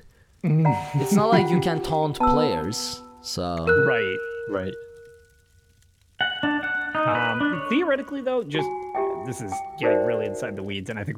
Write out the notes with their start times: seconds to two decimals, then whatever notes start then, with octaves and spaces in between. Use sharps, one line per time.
0.65 D5 F#5 A#5
1.00 G4
1.32 C#4 F4 F#5
2.20 B3 A5 E6
3.67 A#4 F#6
6.21 F#5
6.43 D4
6.63 F#5
6.95 D#4
7.15 B4
7.40 D4
7.53 C#5
8.55 F#4 G#5
8.95 F4 G4 E5 G5
9.52 G5
9.82 D#4 F#4 A#4 C5 D5 E5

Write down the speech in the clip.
it's not like you can taunt players, so Right. Right. Um, theoretically, though, just uh, this is getting really inside the weeds, and I think